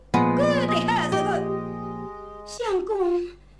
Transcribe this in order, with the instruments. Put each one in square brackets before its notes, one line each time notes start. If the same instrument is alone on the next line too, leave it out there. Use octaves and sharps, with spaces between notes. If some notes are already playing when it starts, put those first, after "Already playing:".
[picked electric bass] A#2 F3 [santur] G#3 [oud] B3
[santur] D#5
[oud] G4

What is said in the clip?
干得还是个相公，